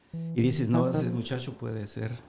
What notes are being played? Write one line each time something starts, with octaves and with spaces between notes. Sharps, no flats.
E3
D#3
E3 F3
D#3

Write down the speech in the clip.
Y dices, no, ese muchacho puede ser.